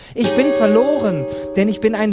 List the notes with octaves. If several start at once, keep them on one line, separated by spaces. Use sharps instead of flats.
D#4 G4 G#4 C#5